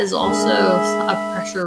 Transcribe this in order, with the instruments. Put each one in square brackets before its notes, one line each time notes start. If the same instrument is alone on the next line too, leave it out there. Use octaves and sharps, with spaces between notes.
[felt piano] G#3 [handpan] D4 A#4 [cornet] G#4 [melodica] E5 B5